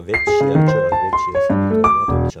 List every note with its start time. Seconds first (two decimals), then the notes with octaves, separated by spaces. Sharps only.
0.14 C7
0.27 G#4
0.40 C#3
0.55 D#3
0.68 C5
0.92 A5
1.13 C6
1.35 C#5
1.50 G2
1.70 A3
1.84 D6
2.08 E1